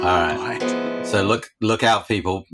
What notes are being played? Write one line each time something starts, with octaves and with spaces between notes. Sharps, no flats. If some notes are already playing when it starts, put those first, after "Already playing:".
Already playing: D3 F#3 B3 E4
A2 F3 G#3 B3 E4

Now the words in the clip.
All right. So look look out, people.